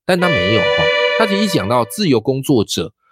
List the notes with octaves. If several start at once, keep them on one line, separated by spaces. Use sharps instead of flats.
B4 D5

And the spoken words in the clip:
但他没有哈，他其实一讲到自由工作者，